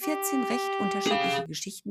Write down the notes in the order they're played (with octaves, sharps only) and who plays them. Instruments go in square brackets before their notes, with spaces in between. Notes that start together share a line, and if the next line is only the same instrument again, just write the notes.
[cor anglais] G4
[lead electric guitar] G#4 F5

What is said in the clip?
14 recht unterschiedliche Geschichten